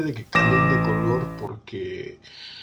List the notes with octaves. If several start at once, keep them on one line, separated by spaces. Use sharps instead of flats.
A1 D6 A#6 E7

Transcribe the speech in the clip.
de que cambien de color porque